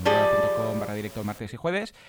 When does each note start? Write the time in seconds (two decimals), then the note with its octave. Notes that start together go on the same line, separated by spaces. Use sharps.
0.05 F3 G3 G#4 D5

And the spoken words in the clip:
boluda.com barra directo martes y jueves,